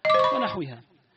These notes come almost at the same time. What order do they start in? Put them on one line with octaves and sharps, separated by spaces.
D#5 D6 C5 C#6 B5